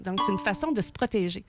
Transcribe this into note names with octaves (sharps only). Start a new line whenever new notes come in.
D4 B5 C#6